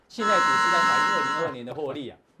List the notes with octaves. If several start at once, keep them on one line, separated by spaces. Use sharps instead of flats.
A#5 C6 E6 F#6 G#6